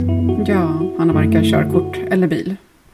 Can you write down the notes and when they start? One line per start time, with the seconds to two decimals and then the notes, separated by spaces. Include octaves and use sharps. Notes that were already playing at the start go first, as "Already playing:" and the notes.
Already playing: F#2 E3 B3
0.09 E4
0.20 E4
0.29 F#4
0.50 E4
0.80 F#4
1.12 F#2 D3 A3 E4
1.32 E4
1.53 F#4
1.74 F#4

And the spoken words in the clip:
Ja, han har varken körkort eller bil.